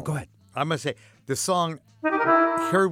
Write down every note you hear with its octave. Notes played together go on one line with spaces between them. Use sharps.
D#4
G4
A#4
E4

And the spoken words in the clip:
go ahead. I'm gonna say the song heard